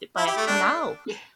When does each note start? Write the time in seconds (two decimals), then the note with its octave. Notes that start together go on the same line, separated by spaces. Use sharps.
0.17 E4
0.27 G4
0.37 A3
0.47 D4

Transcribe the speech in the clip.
it by a canal Yeah.